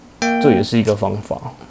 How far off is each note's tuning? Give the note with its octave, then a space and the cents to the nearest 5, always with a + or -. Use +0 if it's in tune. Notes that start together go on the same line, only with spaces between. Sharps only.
A#3 +0 E5 -45 G5 +0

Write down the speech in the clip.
这也是一个方法。